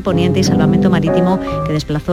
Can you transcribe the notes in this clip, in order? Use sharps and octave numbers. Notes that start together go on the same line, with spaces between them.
G2 C#3
C2 G#2 D3 F3 G3 B3
C#4 F#4 C#5 D#5
G#1 D6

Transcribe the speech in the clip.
Poniente y Salvamento Marítimo que desplazó